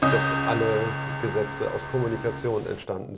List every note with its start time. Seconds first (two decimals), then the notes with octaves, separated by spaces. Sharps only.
0.02 C#2 C#4 D#5 D#6 G6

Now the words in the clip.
dass alle Gesetze aus Kommunikation entstanden